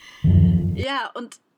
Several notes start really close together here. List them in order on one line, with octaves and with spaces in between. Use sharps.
D#3 F#2 F3